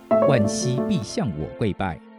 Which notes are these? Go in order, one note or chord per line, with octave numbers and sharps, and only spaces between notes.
A3 E5
C#5
A3
D5
A3
F#3
A3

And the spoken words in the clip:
万膝必向我跪拜，